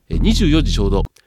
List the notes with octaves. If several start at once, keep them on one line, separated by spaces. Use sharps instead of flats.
E1